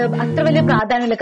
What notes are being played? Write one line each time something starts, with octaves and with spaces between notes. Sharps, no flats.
D#3 G3 A#3
A#2
D#3
A#2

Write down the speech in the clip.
അത്ര വലിയ പ്രാധാന്യമില്ല.